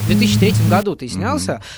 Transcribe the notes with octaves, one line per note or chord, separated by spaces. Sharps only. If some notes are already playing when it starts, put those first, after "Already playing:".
Already playing: A2
A1 G#3
A2
F#3
A2
G#3